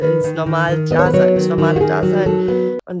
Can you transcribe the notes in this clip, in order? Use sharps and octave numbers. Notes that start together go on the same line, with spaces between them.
D#3 B4
D#3
D#3
D#3
B3 D#5
C#5
B4
F#3 C#5
D#3
D#3
F#4
D#3 G#4
F#3
F#3 A4
B3